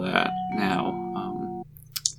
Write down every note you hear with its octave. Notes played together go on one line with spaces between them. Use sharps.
F#3 F#5
A#3 F4